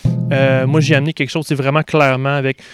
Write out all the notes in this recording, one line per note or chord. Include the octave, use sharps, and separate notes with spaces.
B2 E3 F3 G#3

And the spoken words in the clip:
Euh, moi, j'ai amené quelque chose, c'est vraiment clairement avec